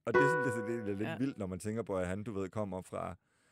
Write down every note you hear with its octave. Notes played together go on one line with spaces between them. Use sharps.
F#4 B4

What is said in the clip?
Og det er sådan lidt, det er lidt ja. vildt, når man tænker på, at han, du ved, kommer fra